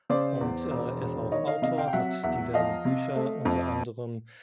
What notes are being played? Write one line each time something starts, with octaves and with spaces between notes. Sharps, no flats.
C#3 C5 D5
E2
E1
E1
D#3 C#5 D#5
D#5 F5
C3 D#5 F5
F5 G5
G5
F#3 E5 F#5
E2 E5 F#5
F3 D#5 F5
C3
A3
F2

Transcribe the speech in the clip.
Und äh, er ist auch Autor, hat diverse Bücher, unter anderem